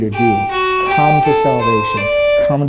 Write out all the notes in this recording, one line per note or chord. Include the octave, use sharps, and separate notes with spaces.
G4
F#4
G4
A4
C5
D5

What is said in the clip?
to do. Come to salvation. Come